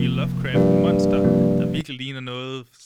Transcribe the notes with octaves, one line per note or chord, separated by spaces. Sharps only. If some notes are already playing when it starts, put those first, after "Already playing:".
Already playing: C3 F3 A#3
G2 C3 F3 A#3
C3 F3 A#3